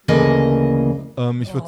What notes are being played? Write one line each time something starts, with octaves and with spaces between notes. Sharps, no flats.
D2 C#3 E3 A#3 D#5